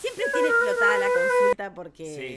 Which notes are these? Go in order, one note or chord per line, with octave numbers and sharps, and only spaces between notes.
C#5
B4
A#4
B4
A#4
B4
B4
C5
B4